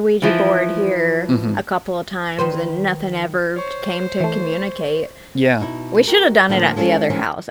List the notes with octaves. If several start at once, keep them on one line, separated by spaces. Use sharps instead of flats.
E3 F3 E4
D#3 B4 C5
C5 C#5 C#6
E3 A3
B2 D#4 E4
F#4 G4 A#4
A2 D3 F3 G#3 A#3 F4
G#3 C#4 F4 A4
D#3 E3 G#3 C4 C#4 D#4